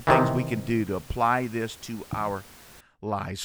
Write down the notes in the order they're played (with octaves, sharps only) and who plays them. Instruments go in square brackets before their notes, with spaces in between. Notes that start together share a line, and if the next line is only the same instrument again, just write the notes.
[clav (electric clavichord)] C3 D#3 E3